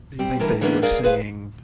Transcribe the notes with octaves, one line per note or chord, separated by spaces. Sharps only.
G3 C4
B2 D3 E3 A#4 B4
D3 E3 G#3 A#3 B3 C#4
G#3 G#4 A#4 D5 F5
G#4 B4 C5 F5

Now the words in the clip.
Do you think they were singing